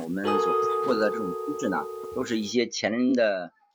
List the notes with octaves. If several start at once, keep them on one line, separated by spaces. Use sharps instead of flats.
F#4 A4 A#4 G#5 D#6